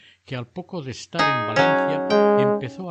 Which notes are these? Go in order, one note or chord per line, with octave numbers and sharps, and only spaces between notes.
D#4 G#4
F#3 C#4
G#3 G5